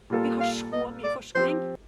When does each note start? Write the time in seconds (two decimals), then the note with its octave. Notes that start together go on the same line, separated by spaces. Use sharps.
0.10 A#2 G3 A#3 F4 A4
0.41 F5
0.73 D#5
1.04 D5
1.35 F3 C4 G4 C5